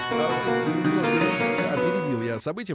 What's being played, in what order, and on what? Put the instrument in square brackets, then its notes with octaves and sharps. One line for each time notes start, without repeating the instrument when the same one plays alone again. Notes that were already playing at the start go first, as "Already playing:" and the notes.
Already playing: [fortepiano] B2 [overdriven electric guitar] F#4
[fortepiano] A#3
B2
A#3
D#3
D#3
[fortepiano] A#3 [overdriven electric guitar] F4
[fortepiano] F#3 [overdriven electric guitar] D#4
[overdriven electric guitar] C#4
[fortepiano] A#3
F#3
B3